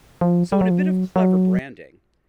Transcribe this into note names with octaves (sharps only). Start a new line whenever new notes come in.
F3
G3
F#3
F3
F#3
F#3